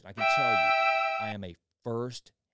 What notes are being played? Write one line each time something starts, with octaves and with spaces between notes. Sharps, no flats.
E5 G5 E6